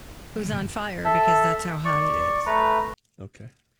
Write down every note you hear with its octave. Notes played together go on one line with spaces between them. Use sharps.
A4 E5 A5
D5 C#6
A3 B4 A#5